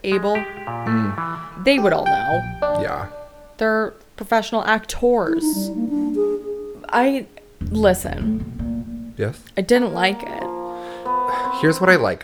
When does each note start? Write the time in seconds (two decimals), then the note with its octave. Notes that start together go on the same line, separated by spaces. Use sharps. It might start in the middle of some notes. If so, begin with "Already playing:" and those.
0.12 G#3
0.35 G4
0.67 A#2
0.87 A3
1.18 E3
1.78 G4
2.06 G5
2.32 A#1
2.62 D4
5.27 E4
5.41 D#4
5.55 G3
5.76 A#3
5.89 D4
6.15 G#4
7.61 E1
8.04 E1
8.21 A2
8.40 B2
8.59 A#2
9.76 A#3
10.40 F3
11.05 B3
11.45 C4